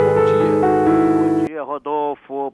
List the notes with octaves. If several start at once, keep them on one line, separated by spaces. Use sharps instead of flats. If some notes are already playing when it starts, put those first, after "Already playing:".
Already playing: G#2 D#3 G#4 A4 B4
A4
G#2 G#4
F#4
D#3 E4